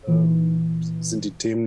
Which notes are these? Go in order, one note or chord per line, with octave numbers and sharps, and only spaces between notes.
A#2 E3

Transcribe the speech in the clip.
ähm, sind die Themen